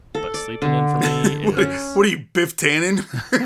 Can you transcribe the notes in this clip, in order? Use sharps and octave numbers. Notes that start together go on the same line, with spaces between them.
A4
D5
D3
A4
C#4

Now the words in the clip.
but sleeping in for me What, is what are you, Biff Tannen?